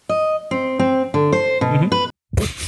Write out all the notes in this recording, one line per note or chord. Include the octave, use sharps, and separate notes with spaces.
D#5
C4
C4
D3
C5
B2
B4